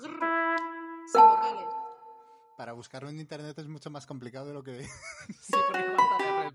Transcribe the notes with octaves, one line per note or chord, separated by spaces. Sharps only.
E4
A#4 F#5 A5
C#5
F#4
B5
G4